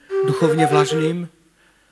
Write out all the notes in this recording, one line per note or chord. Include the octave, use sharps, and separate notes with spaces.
G4
A#4
F#5
G4
A#4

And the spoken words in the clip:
duchovně vlažným.